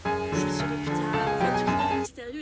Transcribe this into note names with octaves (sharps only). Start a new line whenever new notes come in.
F#2 G#4 G#5
D3 F#3
D2
D3 F3
C#2 A4 A5
G#4 G#5
B2 F#3 G4 G5
G#4 G#5
F#2 G#5
A5
G#4 G#5